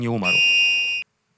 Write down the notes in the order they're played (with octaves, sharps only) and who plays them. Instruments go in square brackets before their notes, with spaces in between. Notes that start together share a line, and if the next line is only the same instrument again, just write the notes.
[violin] D#7 F7